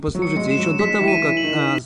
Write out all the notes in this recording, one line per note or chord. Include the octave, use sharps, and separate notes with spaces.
F#3
C#7
G#3
E7
F#3
G#3 B6
E3 E4
D#7
E3 E4
F#7
D#3 D#4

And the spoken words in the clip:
послушайте, еще до того, как а,